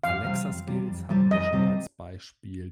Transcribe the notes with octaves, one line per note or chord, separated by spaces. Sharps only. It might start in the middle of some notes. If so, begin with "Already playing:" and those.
F2 F5
C3 G3 C4
F2
C3 G3 C4
F2
C3 G3 C4
F2 D#5
C3 G3 C4